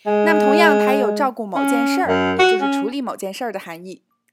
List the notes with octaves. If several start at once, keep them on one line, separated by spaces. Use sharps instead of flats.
G#3
C#4
F#2
F#4
C#4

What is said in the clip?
那么同样，它也有照顾某件事儿，也就是处理某件事儿的含义。